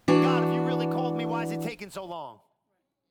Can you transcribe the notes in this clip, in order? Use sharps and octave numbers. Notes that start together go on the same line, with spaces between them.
E3 D4 F#4